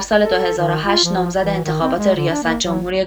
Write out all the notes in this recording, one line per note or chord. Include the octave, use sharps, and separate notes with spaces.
A4
D#3
F4
F3
E3
D#3
C4
G#3
D3
D4
A#3
F#3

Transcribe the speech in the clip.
سال 2008 نامزد انتخابات ریاست جمهوری